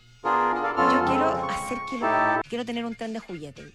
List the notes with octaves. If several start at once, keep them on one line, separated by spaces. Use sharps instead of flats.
B3 D4 F4 G#4 A#4
A4 A#4 D5 F5
F2 B3 C#4 F4 A4 F6
F2 C#3 G#3 C4
C#6
A2 D#4 E4 G4 A4 A5